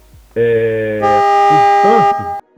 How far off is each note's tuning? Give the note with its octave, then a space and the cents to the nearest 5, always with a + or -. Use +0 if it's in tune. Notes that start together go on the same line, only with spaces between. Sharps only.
G4 +45 D#5 +25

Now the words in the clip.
É, portanto,